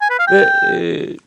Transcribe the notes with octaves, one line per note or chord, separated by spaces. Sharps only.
G#5
B4
F5
G5